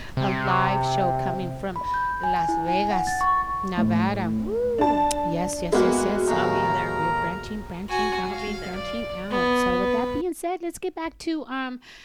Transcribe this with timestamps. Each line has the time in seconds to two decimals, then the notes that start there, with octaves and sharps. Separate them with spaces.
0.17 C3
1.76 B5
1.94 G6
2.23 G#5
2.49 E4
2.68 G#5
2.91 F#5
3.07 A6
3.21 C#6
3.77 A2
4.78 D4 A5
5.72 A#2 G#3 A#3 B3 E4 F#4
6.28 D#2 A2 C#3 A#4 A#5
7.89 F#4 G#5
8.30 F5
8.76 D5
9.30 B3
9.83 B4